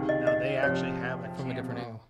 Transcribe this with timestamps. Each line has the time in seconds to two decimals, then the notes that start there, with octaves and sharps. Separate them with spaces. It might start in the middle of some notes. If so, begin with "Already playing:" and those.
Already playing: C#2 C3 D#3
0.09 D#5
0.27 D#5
0.63 F2 C3 F3 C#5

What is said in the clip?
Now they actually have a From a different angle.